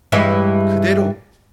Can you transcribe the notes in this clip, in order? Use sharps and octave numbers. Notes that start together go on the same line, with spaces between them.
G2 E3 G#3